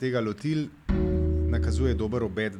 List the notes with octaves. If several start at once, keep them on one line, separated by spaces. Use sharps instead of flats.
D#2 F#3